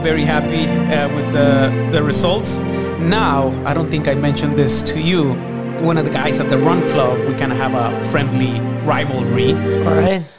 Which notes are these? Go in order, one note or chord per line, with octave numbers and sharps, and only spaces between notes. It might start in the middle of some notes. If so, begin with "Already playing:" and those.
Already playing: F2 D3 F3 A#3 F5 A5
A#4 D5
A#2 A3 C4 A4 C5
F2 C3 G3
G4 A#4
F2 C3 D#3
F2 D3 A3 A4
C3 F3 A#3
C3 D#3 A3 C4 A4 C5
G4 A#4
A2 A3 C4 A4
G4 A#4
A#2 G3 C4
G2 D#3 G3 A#3 G4 A#4
A#4 D5